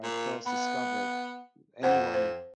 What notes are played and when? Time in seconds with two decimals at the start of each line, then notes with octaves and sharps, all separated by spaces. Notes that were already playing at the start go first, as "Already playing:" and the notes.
0.03 A#2
0.46 B3 B5
1.83 F2 C5 F#5
2.14 C5